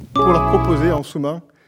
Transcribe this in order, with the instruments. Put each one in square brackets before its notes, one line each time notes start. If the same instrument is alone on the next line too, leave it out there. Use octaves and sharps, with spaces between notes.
[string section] B1 E4 [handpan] C#4 G#4 [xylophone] D6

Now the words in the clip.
pour leur proposer en sous-main